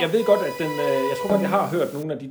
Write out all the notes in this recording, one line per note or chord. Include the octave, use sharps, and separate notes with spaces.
B4 B5
E3 G3 C#4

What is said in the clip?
jeg ved godt, at den, øh, jeg tror godt, jeg har hørt nogle af de